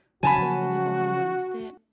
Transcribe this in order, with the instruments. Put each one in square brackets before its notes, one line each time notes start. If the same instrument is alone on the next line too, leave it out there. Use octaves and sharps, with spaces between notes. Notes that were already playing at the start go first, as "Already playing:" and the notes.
[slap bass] C#3 F3 F#3 [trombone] F#4 [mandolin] G#5 A5 B5